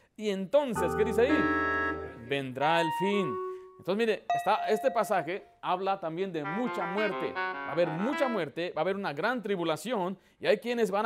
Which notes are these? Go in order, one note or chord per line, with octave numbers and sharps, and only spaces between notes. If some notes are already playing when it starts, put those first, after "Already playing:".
E2 G4 A4 A5 D#6 F#6
D4 D#4 C#5 E5 A#5
A#5
F#4
F5
G3
F3
G3
D#4
C3
F#3
C#3
F#2
E2
E4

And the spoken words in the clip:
Y entonces, ¿qué dice ahí? Vendrá el fin. Entonces, mire, está, este pasaje habla también de mucha muerte. Va a haber mucha muerte, va a haber una gran tribulación y hay quienes van